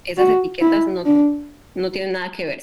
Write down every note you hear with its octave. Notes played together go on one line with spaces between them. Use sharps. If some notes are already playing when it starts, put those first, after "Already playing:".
F#4
E4
D4